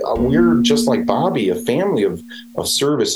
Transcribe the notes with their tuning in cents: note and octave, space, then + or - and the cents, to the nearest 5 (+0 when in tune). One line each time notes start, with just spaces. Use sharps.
A#3 +30